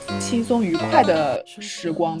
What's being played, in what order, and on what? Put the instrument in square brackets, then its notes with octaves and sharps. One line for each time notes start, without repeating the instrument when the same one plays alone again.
[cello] G2 [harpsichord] F4
[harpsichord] F4
[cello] A2 [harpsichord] E4
[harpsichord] D#4
D4
C#4